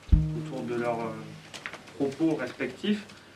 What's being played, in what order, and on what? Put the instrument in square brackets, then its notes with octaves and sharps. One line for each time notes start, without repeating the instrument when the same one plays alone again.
[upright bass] D#3